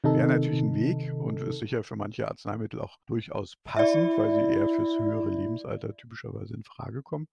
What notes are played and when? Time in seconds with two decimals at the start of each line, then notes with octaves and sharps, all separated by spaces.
0.04 C3 D#3 D#4 A4
3.76 E4 D5 E5